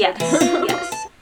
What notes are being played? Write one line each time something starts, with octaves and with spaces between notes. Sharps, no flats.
E3
F4
F4
A5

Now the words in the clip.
Yes, yes,